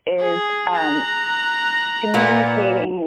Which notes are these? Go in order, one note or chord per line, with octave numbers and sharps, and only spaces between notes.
G#4
A#5 F#6
A#2 A#3 B3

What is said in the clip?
is um, communicating